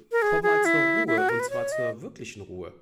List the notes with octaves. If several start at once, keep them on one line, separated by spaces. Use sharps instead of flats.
A#4
G#4
G#4
E4
E4
F#4
A#4
B4
C#5
D#5